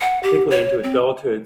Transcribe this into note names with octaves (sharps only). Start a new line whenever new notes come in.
F#5
G4
C#5
C4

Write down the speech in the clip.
particularly into adulthood.